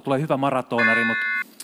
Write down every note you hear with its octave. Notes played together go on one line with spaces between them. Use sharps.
C#6 F#6 G#6 A6 C7 D#7